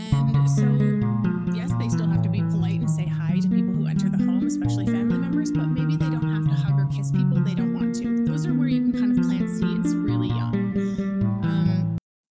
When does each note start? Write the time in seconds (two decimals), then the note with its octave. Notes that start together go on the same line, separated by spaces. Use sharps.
0.12 C#3
0.34 C#3
0.57 G#3
0.80 G#3
1.01 A#2
1.24 F3
1.47 F3
1.70 A#2
1.92 E3
2.15 A2
2.38 E3
2.60 A2
2.83 D#3
3.06 D#3
3.29 F#3
3.51 A#3
3.74 D#3
3.96 G3
4.19 B3
4.42 D4
4.65 A#2
4.87 A#3
5.10 F3
5.33 D4
5.55 D#3
5.78 D#3
6.00 D#3
6.22 D#3
6.46 C#3
6.68 C#3
6.90 C#3
7.14 F#3
7.35 F3
7.58 A#3
7.81 A#3
8.04 A#3
8.27 D#3
8.49 B3
8.71 B3
8.94 B3
9.17 F3
9.40 A3
9.62 F3
9.85 D4
10.08 A#2
10.30 A#2
10.53 G3
10.76 G3
10.98 G3
11.21 A2
11.43 E3
11.66 A2